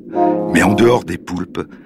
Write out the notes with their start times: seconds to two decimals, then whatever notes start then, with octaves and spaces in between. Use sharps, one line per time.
0.15 G#2 F3 D#4 F4
0.62 D#4 F4